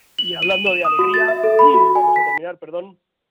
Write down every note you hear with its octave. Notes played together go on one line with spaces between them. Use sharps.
F#7
D#7
E7
D#6
F#4
A6
E5
A4
B5
F#4
G#5
B6